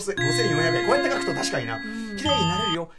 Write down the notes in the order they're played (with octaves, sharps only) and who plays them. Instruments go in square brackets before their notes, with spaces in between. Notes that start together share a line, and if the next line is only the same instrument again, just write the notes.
[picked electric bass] B2 D4 [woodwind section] F4 [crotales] G#6 B6
[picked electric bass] C#4
[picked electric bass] F#2 E3 [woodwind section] A5 [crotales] D#6 G7